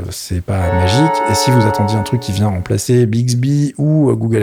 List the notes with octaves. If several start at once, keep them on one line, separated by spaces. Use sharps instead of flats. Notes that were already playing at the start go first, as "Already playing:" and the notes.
D4 G#4 A4 C#5 F#5 A#5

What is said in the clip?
c'est pas magique et si vous attendiez un truc qui vient remplacer Bixby ou Google